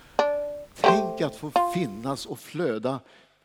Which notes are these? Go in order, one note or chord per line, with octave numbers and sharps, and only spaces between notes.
D4
A3 G4 C5
F4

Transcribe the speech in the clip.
Tänk att få finnas och flöda